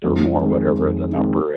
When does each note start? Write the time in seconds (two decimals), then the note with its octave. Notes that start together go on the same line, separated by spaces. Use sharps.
0.04 F2
0.41 D#3 G#3 C4
0.79 F2
1.15 D#3 G#3 C4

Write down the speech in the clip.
or more, whatever the number